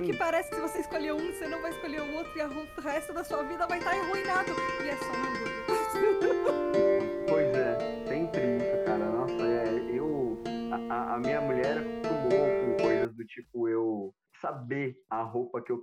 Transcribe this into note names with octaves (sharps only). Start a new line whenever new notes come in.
D5
A4
G4
A#4
C5
D5
D5
D#5
D#5
D5
A4
A#4
C5
A#4
C5
A#4
C5
A#4
C5
A#4
C5
A#4
C5
A#4
C5
A#4
C5
A#4
A4
G4
F4
D4
G3
G3
G3
A3
A#3
A3
G3
G3
F3
A#3
A3
A#3
A#3
A3
A#3
A3
G3
G3 A3